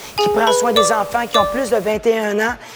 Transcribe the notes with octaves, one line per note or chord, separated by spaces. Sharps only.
G#4 G#5
B4 B5
D5 D6
D5 D6